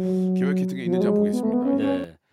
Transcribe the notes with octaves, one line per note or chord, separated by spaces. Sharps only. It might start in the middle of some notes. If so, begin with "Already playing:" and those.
Already playing: F#3
F3
F#3
G#3
B3
A3
B3
C#4
C#4